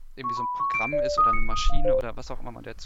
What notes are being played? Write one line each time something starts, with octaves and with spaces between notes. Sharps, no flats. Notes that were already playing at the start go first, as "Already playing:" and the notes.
C#6
B5
C#6
D7
D5
D#6
C#7
D#6
F5
C5